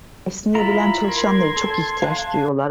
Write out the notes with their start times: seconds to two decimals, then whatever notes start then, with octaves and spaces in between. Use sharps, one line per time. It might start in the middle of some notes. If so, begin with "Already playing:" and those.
0.55 E4 F4 A#5 B5
1.09 A#4 C6 G#6
1.57 A4
2.02 F5 A5 F#6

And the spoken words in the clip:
esneyebilen çalışanları çok ihtiyaç duyuyorlar.